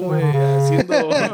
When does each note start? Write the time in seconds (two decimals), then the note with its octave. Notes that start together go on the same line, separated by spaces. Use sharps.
0.09 D#3
0.21 D3
0.34 C#3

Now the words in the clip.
Estuve haciendo